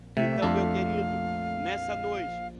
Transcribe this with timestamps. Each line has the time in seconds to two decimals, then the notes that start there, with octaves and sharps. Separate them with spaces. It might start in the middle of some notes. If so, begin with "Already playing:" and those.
0.17 C3 A3 E5
0.42 F2 D4 A4 F5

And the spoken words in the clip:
Então, meu querido, nessa noite